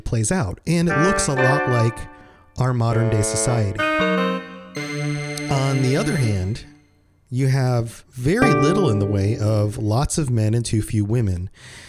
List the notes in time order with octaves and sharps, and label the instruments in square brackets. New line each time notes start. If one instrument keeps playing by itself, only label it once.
[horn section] D3 G3 D5
[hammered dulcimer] D4 D5 A5 [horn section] F#4 C5
[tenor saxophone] A2
[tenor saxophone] D#4 [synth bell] F#6 D#7
[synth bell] F#3 A#4
[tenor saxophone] C4
[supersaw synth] D3 C7
[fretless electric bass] D3 [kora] G4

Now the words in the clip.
plays out, and it looks a lot like our modern day society. On the other hand, you have very little in the way of lots of men and too few women.